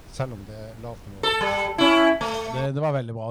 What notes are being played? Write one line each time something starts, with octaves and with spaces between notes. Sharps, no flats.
A4
G3
C#4 E4
A3